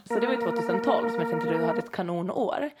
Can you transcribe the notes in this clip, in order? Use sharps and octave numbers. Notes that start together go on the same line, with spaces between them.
A#3 A#4